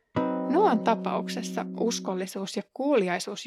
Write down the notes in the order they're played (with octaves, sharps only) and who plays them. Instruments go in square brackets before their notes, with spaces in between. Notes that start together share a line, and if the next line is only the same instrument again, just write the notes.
[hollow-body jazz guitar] F#3 C4 D#4 B4